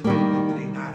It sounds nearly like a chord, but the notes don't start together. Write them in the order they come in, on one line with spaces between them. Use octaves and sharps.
A#3 G3 D#3